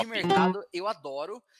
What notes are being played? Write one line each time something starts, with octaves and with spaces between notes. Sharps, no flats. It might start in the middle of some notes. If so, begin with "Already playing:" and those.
F3
G4
F#3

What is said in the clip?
de mercado eu adoro.